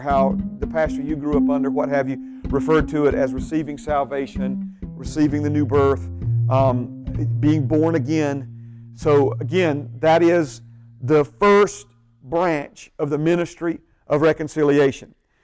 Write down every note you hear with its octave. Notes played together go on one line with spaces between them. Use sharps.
F3
G3
A#3
G#3
A#3
C4
C#4
C4
C#4
C4
C#4
C4
G#3
A#3
G#3
G3
E3
C3
G#2
F2
A#2
C#3
C3
C3
A#2
A#2